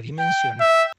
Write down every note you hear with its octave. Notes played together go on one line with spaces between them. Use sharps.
G5
E5